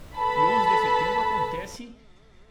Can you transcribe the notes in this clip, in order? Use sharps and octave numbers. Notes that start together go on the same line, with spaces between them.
A4 B4 A5 B5